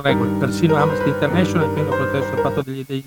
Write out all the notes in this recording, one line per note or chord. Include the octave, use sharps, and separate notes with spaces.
G2 D#3 G3 A#4
A#4
B4
C5
B4
G2 D#3 G3
A#4
B4
C5
C5
A#4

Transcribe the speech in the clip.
regole. Persino Amnesty International in pieno processo ha fatto degli, dei,